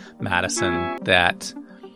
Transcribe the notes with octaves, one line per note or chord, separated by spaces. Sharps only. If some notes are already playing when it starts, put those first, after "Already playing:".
F4 E5 G#5 C#6 G#6